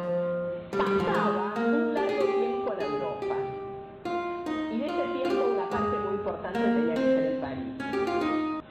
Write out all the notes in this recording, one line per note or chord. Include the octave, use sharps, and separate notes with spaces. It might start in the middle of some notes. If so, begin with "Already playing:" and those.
Already playing: F3
G3
G3
F3
G#3
A#3
G4
G#4
G4
G#4
G4
F4
D#4
F4
F4
G4
G#3
A#3
C4
C#4
G4
F4
D#4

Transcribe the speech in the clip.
pasaba un largo tiempo en Europa. Y de ese tiempo una parte muy importante tenía que ser en París.